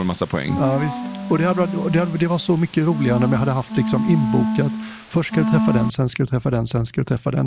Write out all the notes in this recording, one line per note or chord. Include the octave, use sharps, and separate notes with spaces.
C#4
B3
G3
A3
A3
A3